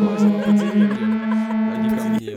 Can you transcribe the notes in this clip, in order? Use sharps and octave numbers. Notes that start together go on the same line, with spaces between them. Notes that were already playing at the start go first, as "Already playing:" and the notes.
Already playing: G#3
A3